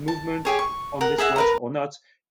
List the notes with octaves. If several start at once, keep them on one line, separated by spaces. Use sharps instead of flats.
A5
G4 G#4 C#5
C#6
A#4 F#5
G#4 D#5 E5 F#5
A#4 B4 A#5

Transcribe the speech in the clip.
movement on this watch or not,